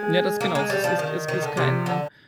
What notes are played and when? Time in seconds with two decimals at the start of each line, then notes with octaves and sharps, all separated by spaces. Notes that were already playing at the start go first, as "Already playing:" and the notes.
Already playing: G#3
0.40 A#3
0.55 G#3
0.70 G3
0.84 F3
0.99 D#3
1.28 D#3
1.42 D3
1.57 C3
1.86 D3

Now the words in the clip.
Ja, das genau. Es ist, es ist kein